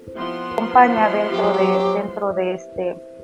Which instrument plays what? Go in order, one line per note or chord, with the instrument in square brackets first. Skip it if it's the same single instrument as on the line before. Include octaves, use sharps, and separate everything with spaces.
[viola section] F3 B3 C6
[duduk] F#3 [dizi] G4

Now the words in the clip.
acompaña dentro de, dentro de este